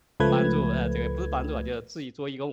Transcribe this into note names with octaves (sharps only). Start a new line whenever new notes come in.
C#2 F3 A3 B4 G#6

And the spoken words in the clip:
帮助呃，这个不是帮助啊，就是自己做义工。